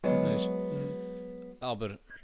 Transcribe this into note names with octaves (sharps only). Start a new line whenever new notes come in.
F#3 G#3 B3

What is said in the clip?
Weißt? Aber,